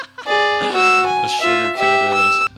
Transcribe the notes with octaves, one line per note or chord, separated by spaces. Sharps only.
G#4 D5
F#4 E6
G#5
F4 E5
G4 E5
E6